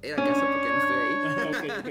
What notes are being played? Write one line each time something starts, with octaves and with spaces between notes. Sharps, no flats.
C#4 D4 C#5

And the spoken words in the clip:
Era casa porque ya no estoy ahí. Ah,